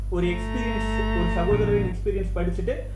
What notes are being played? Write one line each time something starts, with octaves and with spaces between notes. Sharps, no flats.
A3 A#5
A#1 A#2